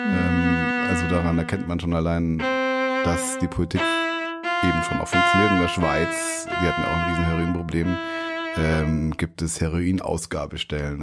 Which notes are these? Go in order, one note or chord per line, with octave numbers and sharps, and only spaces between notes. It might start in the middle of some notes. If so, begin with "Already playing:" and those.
Already playing: B3
C4
E4
F4
F4
E4
F4
E4